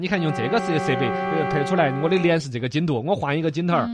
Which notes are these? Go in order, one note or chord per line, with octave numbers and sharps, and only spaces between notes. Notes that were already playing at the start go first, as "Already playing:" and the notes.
F#3 G4